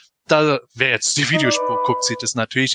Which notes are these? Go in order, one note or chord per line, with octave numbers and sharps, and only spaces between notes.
D#4
D5
B4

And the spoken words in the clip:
da, wer jetzt die Videospur guckt, sieht es natürlich.